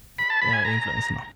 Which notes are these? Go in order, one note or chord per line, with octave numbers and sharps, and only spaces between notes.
B5
A5
B5
G#5
A#5